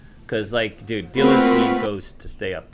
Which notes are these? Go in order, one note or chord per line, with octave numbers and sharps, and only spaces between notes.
A3 A#3 C4 F4 F#4 B4